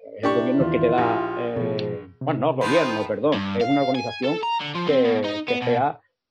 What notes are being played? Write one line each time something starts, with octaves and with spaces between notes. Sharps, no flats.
C3 D4 E4 G4 C#6
E2 D#3 E3 F4
A#1 G4
B2 F3 G#4
C3
D#3 F3 B3 C5 B5
G2
F5
G#5
A4
A#5
D3
F3
C4
B2
D#4
B3
B2